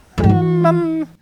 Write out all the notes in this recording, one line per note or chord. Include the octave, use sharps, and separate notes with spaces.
F2
G#2
E3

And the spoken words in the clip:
Uh, Men